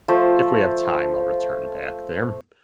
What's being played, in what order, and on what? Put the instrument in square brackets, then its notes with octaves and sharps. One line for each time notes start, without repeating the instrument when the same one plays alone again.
[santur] F3 A3 C5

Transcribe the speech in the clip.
If we have time, I'll return back there.